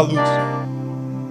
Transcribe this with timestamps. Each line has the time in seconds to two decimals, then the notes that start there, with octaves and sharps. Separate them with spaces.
0.16 A#3 D4 D#4 G4 D5